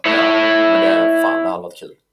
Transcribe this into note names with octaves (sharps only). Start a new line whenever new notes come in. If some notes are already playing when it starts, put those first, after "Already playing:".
E4 C#5